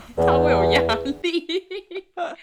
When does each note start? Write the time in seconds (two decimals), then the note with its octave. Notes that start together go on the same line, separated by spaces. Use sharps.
0.18 E2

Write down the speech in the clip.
他会有压力。